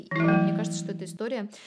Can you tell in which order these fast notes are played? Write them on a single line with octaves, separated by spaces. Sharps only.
E3 E4 G3 F#3 A3